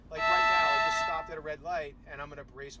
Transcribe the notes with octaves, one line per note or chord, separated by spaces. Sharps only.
E5 A5